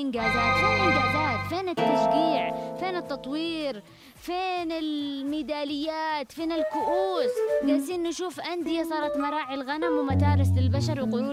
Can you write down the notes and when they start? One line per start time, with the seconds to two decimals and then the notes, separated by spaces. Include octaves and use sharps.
0.18 G1 E3 C5 G5 D#6 C7
1.77 E3 A3 A#3 C4
6.55 D#5
6.71 A5
6.87 D5
7.14 B4
7.36 A4
7.48 D5
7.62 C#4
8.66 E4
9.03 D5
9.20 D#6
9.82 B4
10.10 F#2
10.75 A#2
11.02 A3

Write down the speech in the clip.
إنجازات. فين إنجازات؟ فين التشجيع؟ فين التطوير؟ فين الميداليات؟ فين الكؤوس؟ جالسين نشوف أندية صارت مراعي الغنم ومتارس للبشر ويقولوا